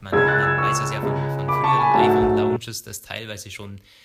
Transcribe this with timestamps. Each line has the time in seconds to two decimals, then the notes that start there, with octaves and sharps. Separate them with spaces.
0.12 C#2 C#3 G#3 E6 G#6
0.28 F#6 A6
0.43 E6 G#6
0.58 C#6 E6
1.03 C#2 C#3 G#3
1.48 B5 D6
1.64 A5 C#6
1.78 G#5 B5
1.94 G#2 F#3 A3 F#5 A5